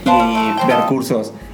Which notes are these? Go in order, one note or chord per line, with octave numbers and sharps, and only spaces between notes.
B4 C5 F5 A5
G3
G#3 A3
C4 C5 G5
F4 G4 A4 D#5